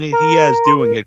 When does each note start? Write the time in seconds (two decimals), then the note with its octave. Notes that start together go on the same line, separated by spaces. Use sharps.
0.12 A#4
0.65 C6
0.78 A#4